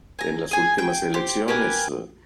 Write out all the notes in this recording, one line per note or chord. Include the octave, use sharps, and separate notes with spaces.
G#5 A#5
G#4 G#5
G5
G4 C5
G4 A#4 B4 G#5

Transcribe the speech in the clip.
en las últimas elecciones,